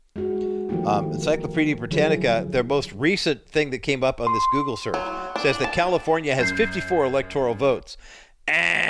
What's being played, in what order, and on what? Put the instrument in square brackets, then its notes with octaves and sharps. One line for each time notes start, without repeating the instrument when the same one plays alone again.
[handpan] G#3 F#4
D#3 F3 A3 A#3 E4 G4
G4
A#4
D3 F3 F#3 E4 G#4 C#5
[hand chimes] C6
[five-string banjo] F#3
D4
A5
[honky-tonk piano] F#2 G6 C7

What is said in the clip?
Um, Encyclopedia Britannica, their most recent thing that came up on this Google search, says that California has 54 electoral votes.